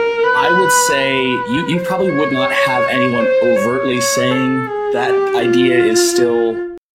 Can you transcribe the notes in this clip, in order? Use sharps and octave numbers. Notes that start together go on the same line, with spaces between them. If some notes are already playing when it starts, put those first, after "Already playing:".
Already playing: A#4
B4
B4
C5
C#5
C5
C#5
C#5
A4
G#4
G4
F4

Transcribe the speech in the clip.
I would say you, you probably would not have anyone overtly saying that idea is still